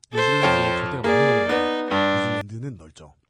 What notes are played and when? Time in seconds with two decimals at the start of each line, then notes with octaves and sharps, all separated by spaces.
0.13 A4 C5
0.42 F2 C#5 G5
1.04 A#3 G#4 D5
1.49 B3 D#4
1.91 G2 D4